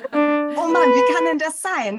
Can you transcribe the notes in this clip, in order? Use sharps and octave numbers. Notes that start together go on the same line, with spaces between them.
D4
B4